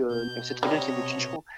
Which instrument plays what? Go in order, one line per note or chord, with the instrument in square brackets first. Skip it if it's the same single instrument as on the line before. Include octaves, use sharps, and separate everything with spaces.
[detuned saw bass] B2 [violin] G6
[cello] C3 [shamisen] G3 [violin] C#5 D#5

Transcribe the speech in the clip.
Euh, on sait très bien que les étudiants